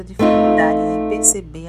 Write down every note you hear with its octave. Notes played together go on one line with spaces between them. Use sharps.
A3 C4 D#4 F4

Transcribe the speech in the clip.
a dificuldades em perceber